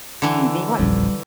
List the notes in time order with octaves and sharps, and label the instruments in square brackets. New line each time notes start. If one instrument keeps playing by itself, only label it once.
[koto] D3 E3
[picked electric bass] D#1 A#1 F2 [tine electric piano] G3